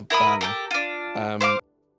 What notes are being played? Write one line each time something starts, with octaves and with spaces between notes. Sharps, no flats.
E4 A#4 B5 D#6
G4 A4 A#4
D4 F4
C5 E5 F5 D6